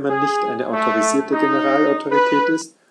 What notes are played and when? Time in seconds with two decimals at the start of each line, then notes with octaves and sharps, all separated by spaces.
0.10 G#4
0.73 A3
1.33 D#4
2.11 B4